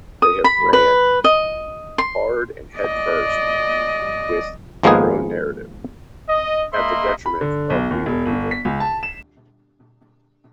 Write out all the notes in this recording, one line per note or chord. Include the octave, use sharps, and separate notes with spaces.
D#6
B5
B4
D#5
C6
D5 D#5
G#1 F3 G#3 A#3 B3 G#4
D#5
G#3 A#3 D#5 E5 B5 C6
B5
D3
B1
D#2
E1
G1
B6
C#2
A5
E7